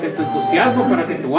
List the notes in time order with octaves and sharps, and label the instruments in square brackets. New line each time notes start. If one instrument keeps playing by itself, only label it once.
[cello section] A#2 [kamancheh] G5
[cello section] A2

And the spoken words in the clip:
que tu entusiasmo, para que tu